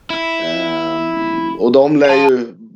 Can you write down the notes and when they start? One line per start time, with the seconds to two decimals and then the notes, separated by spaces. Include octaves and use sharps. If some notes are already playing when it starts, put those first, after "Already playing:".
0.10 E4
2.06 F5 A5